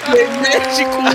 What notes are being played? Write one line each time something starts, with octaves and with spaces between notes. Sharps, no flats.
C#4
C4